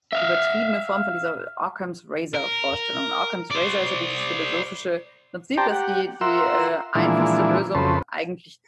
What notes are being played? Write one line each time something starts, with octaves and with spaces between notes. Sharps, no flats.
E5 F5
A#4
C5 D5
G4 C5 D5 G5 A5 A#5
G4 F#5
F4 A#4 E5 F#5 C6 E6
A#2 E3 F3 G#3 D4 E4
F2 C#3 A4 B4 C5